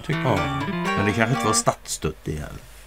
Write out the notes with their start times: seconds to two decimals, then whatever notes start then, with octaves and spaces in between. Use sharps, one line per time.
0.12 E3 A3
0.29 D3
0.36 C#4 G4 D5
0.44 C#3
0.60 D3 E4
0.67 G3
0.73 F3
0.85 G3 A#4 C#5 G5
0.97 A3
1.09 A3 A#3
1.33 C#4 G4 D5